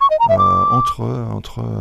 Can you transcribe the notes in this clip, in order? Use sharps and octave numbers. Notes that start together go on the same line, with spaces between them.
C#6
D#5
A#5
E5
D6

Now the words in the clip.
entre, entre